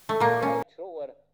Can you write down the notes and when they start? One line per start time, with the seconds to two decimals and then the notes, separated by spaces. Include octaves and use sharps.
0.09 A3
0.20 A#2 A#3
0.42 C#4